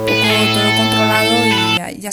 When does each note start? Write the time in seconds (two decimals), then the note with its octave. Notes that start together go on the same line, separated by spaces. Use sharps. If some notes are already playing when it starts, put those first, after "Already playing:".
Already playing: A2
0.08 B4
0.24 G#4
0.30 A4
1.15 A2 A4
1.51 B4
1.58 A4